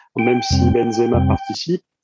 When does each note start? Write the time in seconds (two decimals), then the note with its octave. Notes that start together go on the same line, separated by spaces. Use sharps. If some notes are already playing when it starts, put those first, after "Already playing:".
0.19 G5
0.51 F2 C3 G3 C4
1.14 F2 C3 G3 C4